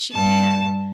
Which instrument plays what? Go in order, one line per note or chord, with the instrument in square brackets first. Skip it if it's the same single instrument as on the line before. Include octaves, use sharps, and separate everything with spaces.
[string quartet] G2 A5